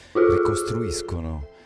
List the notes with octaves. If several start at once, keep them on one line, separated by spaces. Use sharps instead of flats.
F4 F#4 G#4 A4